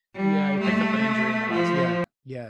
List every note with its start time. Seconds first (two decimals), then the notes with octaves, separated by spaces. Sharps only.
0.15 G3
0.60 A3
1.51 F3